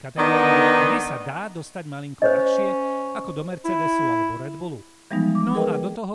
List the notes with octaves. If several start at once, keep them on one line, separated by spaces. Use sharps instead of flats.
D#3 B3 D4 D#4 D#5
C#4 C5 C#5 D#5
E4
E3 F3 G3 G#3 B3 D#4
D6
G#4 A#4 B4 D#5 G5